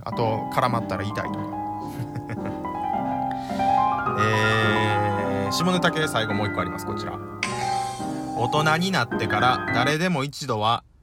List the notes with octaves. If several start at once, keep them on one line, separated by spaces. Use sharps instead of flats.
C3 D#3 G3 B5
G#5
G2 D#3 G3
D6
C6
G#2 D#3 G3 B5
B5
G#5
F2 D3 F3
F2 D#3 G3
B5
G#5
G5
C3 G3 F5
G#5
G5
C3 G3 F5
G5
G#5
C6
D6
F6
B2 G#3 D#6
D#6
B5
F6
D6
G#2 F3 G#3
G#5
B5
G#5
C3 G3
C6
D#6
F2 D3 G3
F6
G6
G2 F3 G#3 B6
B6
D#6
G#2 F3 G#3
D6
B2 G3 C6
G#5
G5
C3 D#3 G3
G5
G#5
B2 G#3
G2 F3 G#3 G6
G#6
G6
D#6
C3 D#3 B6